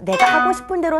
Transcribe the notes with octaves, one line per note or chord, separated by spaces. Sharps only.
C5
F#4
B3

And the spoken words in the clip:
내가 하고 싶은 대로